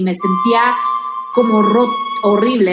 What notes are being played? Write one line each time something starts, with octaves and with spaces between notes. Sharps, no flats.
C6 D6
C#6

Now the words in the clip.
Me sentía como horrible.